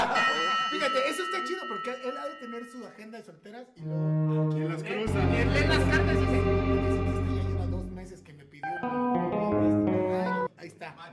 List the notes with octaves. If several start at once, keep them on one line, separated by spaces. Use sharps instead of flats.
E6 A#6 B6 D#7 F7
D#3
F#1 F2 G4
G5
B3
F3
G#3
G#2
F#3
B4